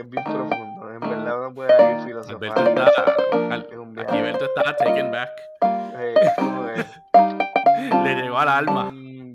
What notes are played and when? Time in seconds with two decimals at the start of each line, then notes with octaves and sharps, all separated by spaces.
0.17 G5
0.26 D#3 A3 D#4
0.51 G5
1.02 D#3 A3 D#4
1.69 D#5
1.79 D#3 A#3 F4 D5
2.56 D#3 A#3 F4 C5
2.66 D5
2.76 C5
2.87 D5
2.98 C5
3.07 D5
3.18 C5
3.32 F3 A#3 D4 A#4
4.08 F3 A#3 D4 C5
4.34 C5
4.60 D5
4.80 F5
4.86 G3 A#3 F4 D#5
5.62 G3 A#3 F4 F5
6.16 D#5
6.27 F5
6.38 G3 C4 D#4 G5
7.14 G3 C4 D#4 F5
7.40 G5
7.56 G5
7.66 F5
7.91 G3 C4 F4 A5
8.67 G3 C4 F4 A5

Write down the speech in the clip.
es bien profundo. En verdad uno puede ir filosofar Alberto y está, al- es un aquí. Alberto está taken back. eh, es como que Le llegó al alma. mm,